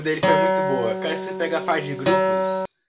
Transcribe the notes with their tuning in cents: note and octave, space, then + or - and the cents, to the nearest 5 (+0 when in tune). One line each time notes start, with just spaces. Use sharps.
F#3 +35
F#3 +35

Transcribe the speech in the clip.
dele foi muito boa. Cara, se você pegar a fase de grupos,